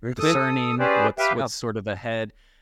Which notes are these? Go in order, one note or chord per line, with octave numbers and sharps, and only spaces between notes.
A4 D#6
C#4 G4 G#4 B4 C5 D5
G4 B4 E5 F5 G5